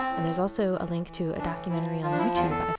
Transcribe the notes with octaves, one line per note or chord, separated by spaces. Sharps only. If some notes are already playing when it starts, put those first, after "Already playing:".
Already playing: C4
A2
A2
E3
E3
A2 D4
F3 E4
F3 F4
D4
E4
E2 F4
A4